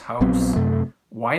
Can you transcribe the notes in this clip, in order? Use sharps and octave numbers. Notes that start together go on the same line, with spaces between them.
A#1 F#3 B3 C4
F#2 C3 A3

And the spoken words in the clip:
house? Why